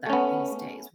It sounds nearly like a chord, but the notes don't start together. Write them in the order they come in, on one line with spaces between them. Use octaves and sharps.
A3 C#4 B3